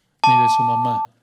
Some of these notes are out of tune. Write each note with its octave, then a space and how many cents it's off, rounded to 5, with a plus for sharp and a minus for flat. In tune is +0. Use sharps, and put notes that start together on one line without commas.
A5 +0 D6 +0